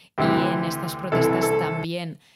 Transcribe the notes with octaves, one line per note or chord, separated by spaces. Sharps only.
D2 C3 E3 G4
C2 C3 E3 A4
A4